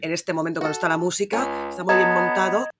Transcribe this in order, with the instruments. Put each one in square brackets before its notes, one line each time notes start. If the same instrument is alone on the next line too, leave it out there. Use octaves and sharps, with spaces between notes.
[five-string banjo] F#4 A4
[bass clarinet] C#2 [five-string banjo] C#4
[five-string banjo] F#3 A4 B4 [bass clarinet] B3 [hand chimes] D#5 A#5 G#6